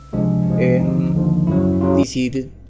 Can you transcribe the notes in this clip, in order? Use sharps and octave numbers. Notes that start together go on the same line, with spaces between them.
C#2 C3 F3 G#3 D4
C#2 C3 F3 G#3
D#2 D3 F3 D#4
D#2 D3 F3
F#2 C#3 F#3 E4
C#3 F#3 F4